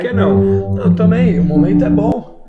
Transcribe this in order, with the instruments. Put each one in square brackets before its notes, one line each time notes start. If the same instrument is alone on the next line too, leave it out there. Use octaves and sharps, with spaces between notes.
[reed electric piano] G2 [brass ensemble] G3
[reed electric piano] G2
G2
F3
D2
D3
D4
D2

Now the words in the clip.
que não? Eu também, o momento é bom.